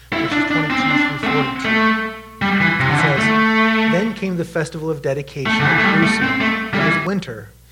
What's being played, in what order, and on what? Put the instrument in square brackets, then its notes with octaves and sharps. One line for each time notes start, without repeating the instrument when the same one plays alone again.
[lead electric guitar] E4
D4
D4
C4
C4
D4
A3
C4
A3
G3
E3
C3
D3
E3
A3
A3
D3
E3
A3
G3
A3
C4
A3
G3
E3